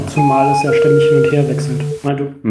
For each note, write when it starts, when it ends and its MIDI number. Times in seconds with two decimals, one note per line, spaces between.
0.17 0.61 80
0.68 1.28 70
1.33 1.91 50